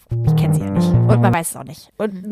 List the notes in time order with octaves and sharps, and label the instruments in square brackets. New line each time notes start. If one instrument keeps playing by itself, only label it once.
[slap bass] A#2
D#3
G2
G2
F3
A#2
A#2